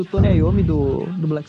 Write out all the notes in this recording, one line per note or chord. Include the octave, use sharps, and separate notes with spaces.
C2 F#2 A#2 F3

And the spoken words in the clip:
o Tony Iommi do, do Black